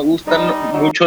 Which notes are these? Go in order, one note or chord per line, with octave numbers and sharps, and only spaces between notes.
G3 D#4 D5 D#5
F#3 D#4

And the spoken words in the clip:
gustan mucho